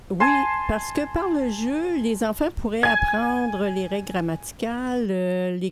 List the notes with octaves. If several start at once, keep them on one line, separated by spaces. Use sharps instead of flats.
G#5 A5 C6
G#5 G#6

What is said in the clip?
Oui, parce que par le jeu, les enfants pourraient apprendre les règles grammaticales, euh, les